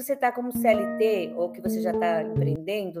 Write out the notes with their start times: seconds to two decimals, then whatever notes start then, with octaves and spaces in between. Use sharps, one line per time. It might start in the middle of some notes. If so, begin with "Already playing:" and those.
0.55 A#3
0.74 D#5
1.66 A3
1.94 A4
2.36 C#3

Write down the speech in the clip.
você está como CLT ou que você já está empreendendo,